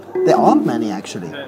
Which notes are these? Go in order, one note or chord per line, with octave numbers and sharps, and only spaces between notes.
F#4
F4
A3
D#4